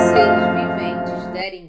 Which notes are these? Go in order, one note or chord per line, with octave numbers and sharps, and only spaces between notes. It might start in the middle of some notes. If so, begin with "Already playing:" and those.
Already playing: F#2 F3 A3 C4 D#5 F5
F5